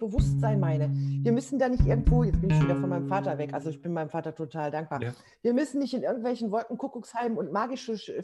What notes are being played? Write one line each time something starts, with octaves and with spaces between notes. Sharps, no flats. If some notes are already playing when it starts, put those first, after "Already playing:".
C#3
C#3
D#3
E3
D#3
C#3